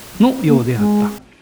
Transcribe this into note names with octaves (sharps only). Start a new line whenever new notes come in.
A#3
G#3